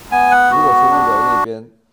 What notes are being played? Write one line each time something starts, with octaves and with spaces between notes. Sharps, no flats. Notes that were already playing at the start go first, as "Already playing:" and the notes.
B3 G#5
F#5
F#4
D4